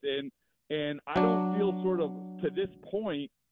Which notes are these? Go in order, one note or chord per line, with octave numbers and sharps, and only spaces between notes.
F#3 D4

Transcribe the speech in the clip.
And and I don't feel sort of to this point